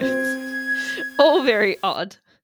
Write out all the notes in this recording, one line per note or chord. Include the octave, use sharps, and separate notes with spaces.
C4 G#6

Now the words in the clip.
It's all very odd.